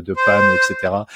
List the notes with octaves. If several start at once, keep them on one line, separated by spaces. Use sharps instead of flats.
C5